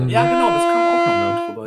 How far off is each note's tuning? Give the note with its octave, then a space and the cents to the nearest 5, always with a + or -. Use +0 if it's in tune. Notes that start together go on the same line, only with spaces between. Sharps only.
F4 -35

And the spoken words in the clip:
Mhm. Ja, genau, das kam auch noch ja. gut rüber.